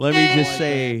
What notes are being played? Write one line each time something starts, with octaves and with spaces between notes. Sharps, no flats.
F#4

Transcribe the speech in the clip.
let me just like say, that.